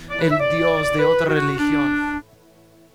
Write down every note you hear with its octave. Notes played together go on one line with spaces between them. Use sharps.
D5
B4
E5
D5
B4
F#4
D4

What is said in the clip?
el Dios de otra religión